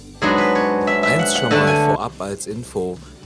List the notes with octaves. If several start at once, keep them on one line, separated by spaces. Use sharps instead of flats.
G#2 F#3 B3 D4 G#4
B4
C#5
E5
E5
F#5
F#5
D3 A3 D4 A5
G#5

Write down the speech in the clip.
Eins schon mal vorab als Info.